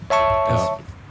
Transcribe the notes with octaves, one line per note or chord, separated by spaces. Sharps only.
C#5 E5 A5 C#6